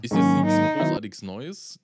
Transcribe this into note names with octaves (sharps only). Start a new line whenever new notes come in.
G#2 D#3 F#3 A#3 C#4
D#4
D#3 F#3 B3 E4